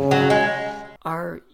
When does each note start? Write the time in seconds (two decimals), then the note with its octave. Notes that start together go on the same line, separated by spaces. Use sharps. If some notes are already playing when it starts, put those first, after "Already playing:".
Already playing: C#3
0.11 F#3
0.30 G#3